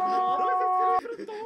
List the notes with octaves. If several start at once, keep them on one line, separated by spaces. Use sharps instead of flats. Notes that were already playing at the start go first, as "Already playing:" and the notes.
Already playing: F#4
F#4